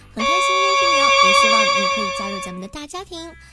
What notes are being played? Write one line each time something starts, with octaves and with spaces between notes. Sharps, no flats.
C#5 D6